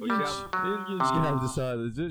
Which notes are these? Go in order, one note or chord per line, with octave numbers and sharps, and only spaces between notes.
G3
F#3
C3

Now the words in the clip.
Hocam, ilginç ilginç. geldi sadece.